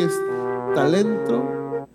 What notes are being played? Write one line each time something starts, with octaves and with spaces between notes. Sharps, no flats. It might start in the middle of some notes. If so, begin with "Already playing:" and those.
Already playing: G4
B2
G4
F#4
G4
C#3 A#4
A#4